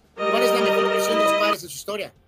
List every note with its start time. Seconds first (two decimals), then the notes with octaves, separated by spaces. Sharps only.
0.18 G3 A#4 D#5
1.08 E4 D#5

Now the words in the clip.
¿cuál es la mejor versión de los padres en su historia?